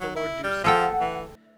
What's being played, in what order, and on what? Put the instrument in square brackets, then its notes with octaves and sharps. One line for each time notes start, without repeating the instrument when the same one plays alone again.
[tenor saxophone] F#3
E4
[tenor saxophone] G3 [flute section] F6
[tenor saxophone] F3 [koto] G#4 A4 G5 [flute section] F#5
[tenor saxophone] E3